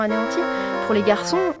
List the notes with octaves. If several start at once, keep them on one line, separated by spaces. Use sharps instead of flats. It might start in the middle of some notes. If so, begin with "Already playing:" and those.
E4 A#4 C#5
C4
C4
G3
F4
G#2
F4
F3
C5 E5